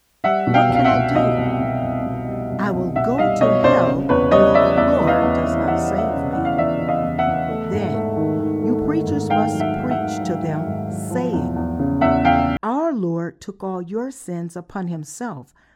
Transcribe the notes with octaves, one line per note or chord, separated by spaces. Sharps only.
G3 E5 F#5
B2
F5 G5
C2
F5
E5 F#5
B2
B2 D#5 F5
C2
B2
C2
B2
G3
C2
C2
B2 E5 F#5
G3 D#5 F5
B2 C#5 D#5
C2 C5 D5
C#3
E2 B4 C#5
G3 C#5 D#5
G3 D5 E5
E2 D5 E5
E3
D#5 F5
E2
E3
E3 E5 F#5
E3
E5 F#5
C#3
E3 F#5
F5
E3 D5 E5
C#3
D#5 F5
E2
E5 F#5
E2
A3
G#2
A3
D#3
D#3
A3
D#3
G#2
D#3 F5 G5
F#3
E5 F#5
D#3
E5 F#5
D#3
F#3
D#3
G#2
F#3
F3
E2
E2
C#3
E2 E5 F#5
E2 F5 G5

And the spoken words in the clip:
What can I do? I will go to hell if the Lord does not save me. Then you preachers must preach to them, saying, Our Lord took all your sins upon himself